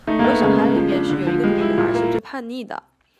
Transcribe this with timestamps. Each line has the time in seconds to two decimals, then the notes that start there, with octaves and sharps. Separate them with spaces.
0.07 A3 D#4
0.19 A#3
0.24 B3
0.30 A3
0.41 C#3 G#3
0.58 C#3
0.76 F3
0.92 D4
1.10 D3
1.27 F3
1.43 G3 G#3
1.61 E4
1.78 A#2
1.95 A#3